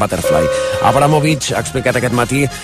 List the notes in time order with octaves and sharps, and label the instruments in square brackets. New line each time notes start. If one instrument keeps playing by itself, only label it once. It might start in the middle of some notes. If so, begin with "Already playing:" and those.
[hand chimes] C5 C#5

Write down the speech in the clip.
Butterfly. Abramovic ha explicat aquest matí